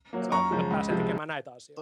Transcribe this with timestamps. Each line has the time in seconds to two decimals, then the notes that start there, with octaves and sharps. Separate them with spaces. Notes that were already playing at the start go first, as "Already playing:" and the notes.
0.13 F#3 A#3
0.32 F#2 A#5 C#6
0.51 C#3 F3 G#3
0.70 C#2
0.89 C3 F3 G#3